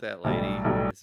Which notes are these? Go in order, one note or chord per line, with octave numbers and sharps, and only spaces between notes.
B1 A2 G3
B1 A2 G3